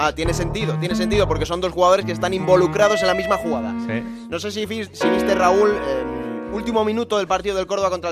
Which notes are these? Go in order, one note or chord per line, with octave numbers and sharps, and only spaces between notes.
D1
D#3
A3
G1
A2
D#3
E5
A#3
A#3 D#4 F#4 A#4 B4 C#5